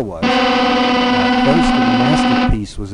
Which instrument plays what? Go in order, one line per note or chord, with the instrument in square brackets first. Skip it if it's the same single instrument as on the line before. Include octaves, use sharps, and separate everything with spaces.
[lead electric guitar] B3 C4